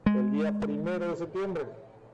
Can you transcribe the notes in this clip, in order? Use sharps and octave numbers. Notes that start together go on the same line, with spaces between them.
G#3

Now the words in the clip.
el día primero de septiembre,